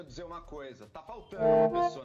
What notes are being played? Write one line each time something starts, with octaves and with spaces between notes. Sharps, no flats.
D#3 A3
F4